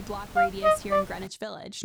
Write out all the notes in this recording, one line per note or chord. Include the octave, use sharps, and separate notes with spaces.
F5
D#5
D5